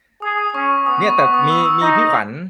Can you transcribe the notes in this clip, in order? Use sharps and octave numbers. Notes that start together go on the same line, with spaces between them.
G#4 D#6
D#6
D#6
C#4 C#6
B3 D#6
C#6
B3 D#6
D#6
E6
E6
D#4 A#6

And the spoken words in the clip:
เนี่ยแต่มีมีพี่ขวัญ